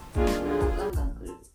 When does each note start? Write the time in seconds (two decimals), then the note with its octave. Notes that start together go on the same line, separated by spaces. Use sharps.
0.15 D#3 A#3 D4 F4 G#4
0.44 D3 F#3 D4 F4 G#4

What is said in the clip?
結構ガンガンくる。